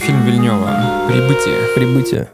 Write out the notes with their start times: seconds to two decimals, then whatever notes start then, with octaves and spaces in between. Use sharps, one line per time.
0.01 A2 G3 G#3 F#4
0.38 G#4
0.67 G2 A3 F5
0.81 F#4 A#5
1.10 A#4 C5
1.76 F4